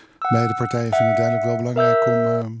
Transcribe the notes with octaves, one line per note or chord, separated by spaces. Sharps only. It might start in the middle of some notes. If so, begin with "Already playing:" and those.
F#5 E6
E5 F#5
A#4 E5 E6 G6